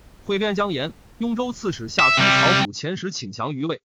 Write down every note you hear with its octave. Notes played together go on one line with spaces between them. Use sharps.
E5
C3 G3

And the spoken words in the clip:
会边将言，雍州刺史下邳曹虎前时请降于魏。